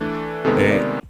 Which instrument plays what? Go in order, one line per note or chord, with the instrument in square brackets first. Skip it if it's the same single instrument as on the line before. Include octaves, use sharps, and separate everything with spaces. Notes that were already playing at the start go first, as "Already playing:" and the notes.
Already playing: [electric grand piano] E3 A3 D4 [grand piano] A4
[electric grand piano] C3 D#3 G#3 B3 [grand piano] A4
[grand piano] A#4
D5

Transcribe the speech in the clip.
Eh,